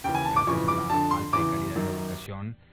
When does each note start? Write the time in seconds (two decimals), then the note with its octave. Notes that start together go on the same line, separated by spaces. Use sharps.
0.04 D#2 C#3 E3 G5
0.15 G#5
0.25 A5
0.36 D6
0.47 F2 C#3 E3 C#6
0.68 D6
0.89 F2 D3 A5
1.11 C6
1.33 E2 C#3 E3 D6
1.76 F#2 D#3